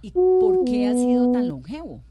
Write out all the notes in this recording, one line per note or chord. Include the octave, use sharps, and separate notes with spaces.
F#4
B3